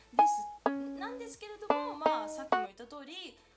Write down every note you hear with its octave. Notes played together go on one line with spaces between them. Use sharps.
G#5
C#4
D4
D#4
F#4